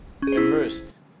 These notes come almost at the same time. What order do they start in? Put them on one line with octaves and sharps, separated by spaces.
C#4 G#4 C5 E4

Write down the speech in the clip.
immersed